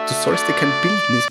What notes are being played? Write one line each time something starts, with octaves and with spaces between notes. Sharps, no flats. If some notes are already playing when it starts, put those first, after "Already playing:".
Already playing: A3 D4 F#4 E5
D5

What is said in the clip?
du sollst dir kein Bildnis